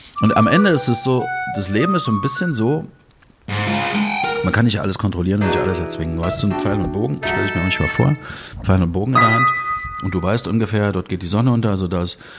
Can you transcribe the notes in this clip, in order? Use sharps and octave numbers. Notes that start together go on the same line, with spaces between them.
D6
B4
G5
F#5
D5
D#6
C#6
F#6
G#2
G#3 F4
F#5 G5
A#4
E3 D4 D#4 F#4 G#4 D5
C#2 E5
E2 D4 F#4 G5
F2 G3 D#4 F#4 A4 E5
D#6 B6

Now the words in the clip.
Und am Ende ist es so, das Leben ist so ein bisschen so, man kann nicht alles kontrollieren und nicht alles erzwingen. Du hast so einen Pfeil und Bogen, stelle ich mir manchmal vor, Pfeil und Bogen in der Hand und du weißt ungefähr, dort geht die Sonne unter, also da ist,